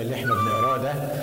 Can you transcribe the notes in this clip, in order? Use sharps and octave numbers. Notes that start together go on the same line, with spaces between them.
F#6
D#6
D6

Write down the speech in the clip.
اللي إحنا بنقراه ده